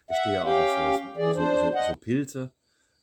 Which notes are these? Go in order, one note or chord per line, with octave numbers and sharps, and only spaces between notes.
E5 F#5
C#4 G4 F5 G5
E3 G#4 D5
D4 C5
D#5 F#5